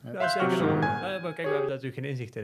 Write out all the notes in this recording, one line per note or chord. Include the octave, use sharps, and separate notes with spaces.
E5 F5 C6 F#6 G6
C3 F#3 G4 F#5 C#6 F6
G1 G#2 D#3
G#5 G#6
G4 G#4 C#5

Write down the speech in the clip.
Ja, Het zeker pas, erom. eh, Nou, maar kijk, we hebben daar natuurlijk geen inzicht in.